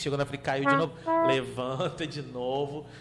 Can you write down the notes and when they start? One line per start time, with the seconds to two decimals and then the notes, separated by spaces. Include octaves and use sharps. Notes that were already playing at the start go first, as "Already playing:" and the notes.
0.66 C#4
1.07 E4